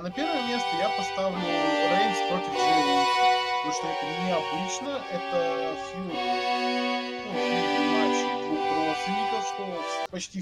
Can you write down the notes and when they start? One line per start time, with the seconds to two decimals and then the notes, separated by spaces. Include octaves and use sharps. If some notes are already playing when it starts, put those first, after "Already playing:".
0.12 G4 B4 F#5
1.31 A#3 D4 G4
2.51 F#4 B4 F#5
3.71 F#4 A#4 C#5 G5
4.90 C#4 G4 C#5
6.10 B3 F#4 C#5
7.30 B3 D4 G4 B4
8.50 G4 B4 F#5
9.70 E4 G4 B4 D5 G5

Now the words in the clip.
на первое место я поставлю Рейнс против Джей Уса. Потому что это необычно, это фьюд, ну, фьюды и матчи двух родственников, что почти